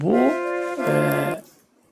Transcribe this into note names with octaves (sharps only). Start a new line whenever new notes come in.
F4 C5 E5
D5
D4 F4 C5 E5
E5
E5